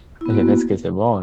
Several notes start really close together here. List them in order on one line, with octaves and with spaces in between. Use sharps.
E4 B3 F#4 A#3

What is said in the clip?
je pense que c'est bon.